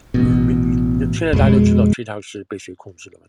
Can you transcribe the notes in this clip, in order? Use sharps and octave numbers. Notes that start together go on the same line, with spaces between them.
A1 B2
F2 B2 G#3